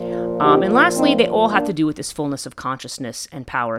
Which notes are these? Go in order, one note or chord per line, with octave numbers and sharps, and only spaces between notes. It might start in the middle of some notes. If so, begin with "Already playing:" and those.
Already playing: A#2 F3
D#4 G4
C4 D#4
A#3 D4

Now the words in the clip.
Um, and lastly, they all have to do with this fullness of consciousness and power